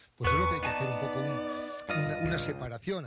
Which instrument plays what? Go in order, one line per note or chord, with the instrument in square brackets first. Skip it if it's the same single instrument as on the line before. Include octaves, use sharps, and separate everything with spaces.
[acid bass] E2 [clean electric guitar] B3 B4 [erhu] C#6
[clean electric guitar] B3 G#5 A5 [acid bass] D#4 [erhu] D5
[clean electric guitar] G2 F4 D#5
[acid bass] C#2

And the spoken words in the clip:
Pues es lo que hay que hacer un poco un, una, una, separación.